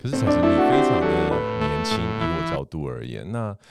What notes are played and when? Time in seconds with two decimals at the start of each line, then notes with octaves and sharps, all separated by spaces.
0.12 A2 C4
0.27 D4
0.43 A3 E4
0.57 F#4
0.72 C4 G4
1.02 F#3 A4
1.31 A2 B4
1.61 A3
1.91 A2
2.21 E3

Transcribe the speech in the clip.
可是彩晨，你非常的年轻，以我角度而言，那